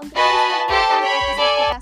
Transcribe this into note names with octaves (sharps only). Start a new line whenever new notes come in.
F#4 B4 D#5 G#5 A5 B5
G4 A4 C5 A5
C#5 G5 B5
A4 D5 G#5